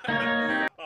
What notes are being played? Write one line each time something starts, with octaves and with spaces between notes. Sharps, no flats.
A#3 D#4 A#4 C#5
C4 D#4 G4